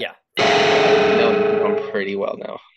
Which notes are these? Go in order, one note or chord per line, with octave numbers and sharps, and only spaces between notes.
G#4 A4 C#5 E5 F5